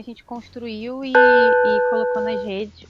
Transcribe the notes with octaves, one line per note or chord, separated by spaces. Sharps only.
B4 A5 F#6 G6